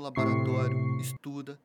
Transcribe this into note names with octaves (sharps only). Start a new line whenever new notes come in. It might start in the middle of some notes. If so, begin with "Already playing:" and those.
A2 C3 C#6 C7